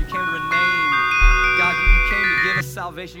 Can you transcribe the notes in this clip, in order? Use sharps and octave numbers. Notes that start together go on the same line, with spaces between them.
C#6 F#6
C#6 F#6 C7
D#6 G6
D#7
D#6 F#6
D7
D7
D#6 G6 C7
D6 F#6 B6
A6
A#6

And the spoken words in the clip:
you came to rename. God, you, you came to give us salvation.